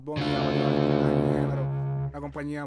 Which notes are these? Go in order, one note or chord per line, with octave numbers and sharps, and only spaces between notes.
D2 C#3 F4